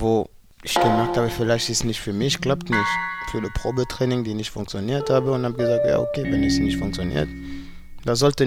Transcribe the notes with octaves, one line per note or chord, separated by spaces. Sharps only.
F3
F3
A#5 C#6 F#6 G#6 B6 C7
A4
D5
C2 F3 C#4 A#6 C#7